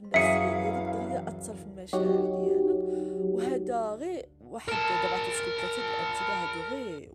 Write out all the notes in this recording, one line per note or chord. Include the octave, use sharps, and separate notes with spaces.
F#2 E3 G#4 E5 F5 C#7
F#3 D#4 F#4 G4 C#5
A#4 A5